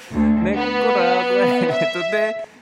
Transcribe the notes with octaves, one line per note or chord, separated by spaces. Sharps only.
D2
B3
E5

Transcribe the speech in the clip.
내 거라고 해도 돼.